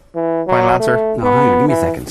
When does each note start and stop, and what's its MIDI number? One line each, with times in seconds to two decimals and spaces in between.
0.15 0.42 52
0.47 0.76 54
0.80 1.15 57
1.23 1.64 59
1.68 1.93 52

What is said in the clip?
Final answer? no, hang on, give me a second.